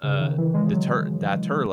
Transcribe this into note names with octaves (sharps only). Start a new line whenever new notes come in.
C#3
D#3
E3
G#3
F#3